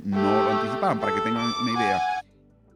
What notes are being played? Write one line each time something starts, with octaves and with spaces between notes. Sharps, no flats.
A3 G4
A4
D6
F#5 G#5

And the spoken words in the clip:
no lo anticipaban. Para que tengan una idea,